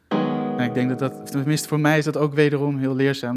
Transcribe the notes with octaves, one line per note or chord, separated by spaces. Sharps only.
D#3 F#3 G#3 B3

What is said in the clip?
nou, ik denk dat dat, tenminste voor mij is dat ook wederom heel leerzaam.